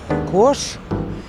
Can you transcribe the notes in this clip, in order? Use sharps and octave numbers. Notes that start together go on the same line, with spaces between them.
D#2 D#3 G#3 B3 D4
G#1 G2 E3 A3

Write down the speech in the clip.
Kos